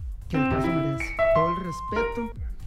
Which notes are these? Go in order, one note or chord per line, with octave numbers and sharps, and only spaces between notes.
C4
C3
E4
C#7
E5
C6
A#4